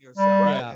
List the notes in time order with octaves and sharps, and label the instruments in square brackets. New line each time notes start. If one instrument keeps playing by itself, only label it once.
[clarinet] G3